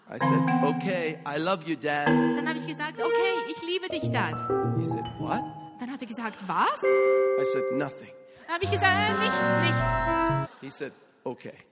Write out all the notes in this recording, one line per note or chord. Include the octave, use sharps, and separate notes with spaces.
D3 E3 C4 F5 B5 C6
B3 F#5 G5
D#3 B3 E4 A#4 C#5 A5
A#4
D#5
A#2
F#5
E6
G4
A#2
E3
G#5
F#7
D#3
G#5
G4 C5 C7
G2 F5
G3 C4
A#2 F#3 D5
F1 E5 A#5
E4
C#3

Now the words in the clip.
I said, Okay, I love you, Dad. Dann habe ich gesagt, okay, ich liebe dich, Dad. He said, What? Dann hat er gesagt, was? I said, Nothing. Dann habe ich gesagt, äh, nichts, nichts. He said, Okay.